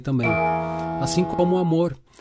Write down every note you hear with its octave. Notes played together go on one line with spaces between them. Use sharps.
E2 A#3 C#4 G#4 E5 D7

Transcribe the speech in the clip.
também. Assim como o amor,